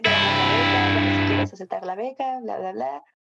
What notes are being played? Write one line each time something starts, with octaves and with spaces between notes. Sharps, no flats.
G2 E4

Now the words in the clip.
te damos la beca, bueno, si quieres aceptar la beca, bla, bla, bla.